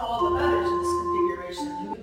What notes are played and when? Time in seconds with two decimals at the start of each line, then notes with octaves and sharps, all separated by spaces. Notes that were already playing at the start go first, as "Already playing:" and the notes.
0.20 F4
1.59 D4